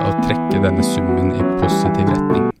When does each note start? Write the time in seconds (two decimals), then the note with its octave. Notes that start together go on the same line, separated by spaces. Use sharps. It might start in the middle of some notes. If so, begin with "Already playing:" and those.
Already playing: E3
0.18 B3
0.49 G3
0.78 B3
1.09 F#4
1.39 F#3 C#4
1.62 E3
1.70 G3
1.85 E3
2.00 G3
2.07 D3
2.30 B2 A3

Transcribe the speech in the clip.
å, trekke denne summen i positiv retning.